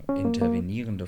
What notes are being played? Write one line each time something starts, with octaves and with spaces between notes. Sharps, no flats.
C#4
A#3
A#3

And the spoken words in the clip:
intervenierende